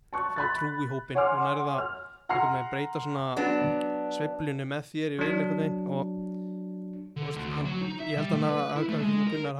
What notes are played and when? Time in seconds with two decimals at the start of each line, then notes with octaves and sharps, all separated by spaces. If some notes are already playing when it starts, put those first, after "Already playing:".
0.13 A5 C#6 F#6
0.36 B5 F#6 A6
1.15 C#5 F#5 G#5 C6 D6 F6
1.78 F6
2.29 F#5 A#5 C6 F6 C7 C#7
3.36 F#3 B3 D4
5.19 F#3 D4
7.17 D3
7.36 D2
7.65 F#3
7.81 D#4
8.00 E5
8.17 G3
8.33 A3
8.49 B4
8.76 E4
8.89 A3
9.01 G#3
9.27 A#4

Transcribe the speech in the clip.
fá trú í hópin og nærð að einhvern veginn breyta svona sveiflunni með þér í vil einhvern veginn og, og veist, hann, ég held að, að, að, Gunnar